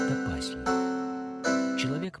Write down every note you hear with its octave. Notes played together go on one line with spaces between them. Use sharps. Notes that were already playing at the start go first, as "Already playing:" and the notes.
Already playing: D3 G3 C4 G4 B4
F#3 C4 F#4 A4
G3 C4 E4 B4 D5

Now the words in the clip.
тапасией. Человек